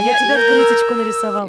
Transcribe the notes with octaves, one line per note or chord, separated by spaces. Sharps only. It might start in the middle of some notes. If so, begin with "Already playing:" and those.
Already playing: G#5
G#6
A#4 G6
E6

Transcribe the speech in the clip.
я, Я- тебе я, открыточку нарисовал.